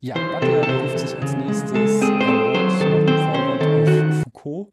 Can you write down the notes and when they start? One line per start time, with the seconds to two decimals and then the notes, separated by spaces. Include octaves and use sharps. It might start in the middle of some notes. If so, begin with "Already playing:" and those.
0.15 E3 C5
0.42 C3 A4
0.63 A4
0.68 C3 C5
0.95 E3
1.22 C#3
1.48 G#3
1.74 G#3 A4
2.01 C4 G#4
2.21 C5
2.27 C4 A4
2.54 F#3 C5
2.80 D#3 A4
3.07 C4 C5
3.34 C#4 C5
3.60 D#3 A4
3.87 D#3 F#4